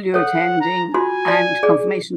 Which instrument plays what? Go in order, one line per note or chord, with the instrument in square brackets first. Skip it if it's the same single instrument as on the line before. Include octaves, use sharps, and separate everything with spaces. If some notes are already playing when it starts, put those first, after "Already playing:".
[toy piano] A4 C#5 [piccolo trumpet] F#5
[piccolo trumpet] A#5
[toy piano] F4 F#4 C6 [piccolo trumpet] G#5
[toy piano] D5
G#4 D5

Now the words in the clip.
you're attending, and confirmation